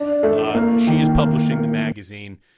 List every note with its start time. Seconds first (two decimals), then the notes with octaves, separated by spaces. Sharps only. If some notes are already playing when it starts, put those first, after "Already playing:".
Already playing: D4
0.23 A3
0.54 A#3
0.87 D#3
1.18 A#3
1.51 A#3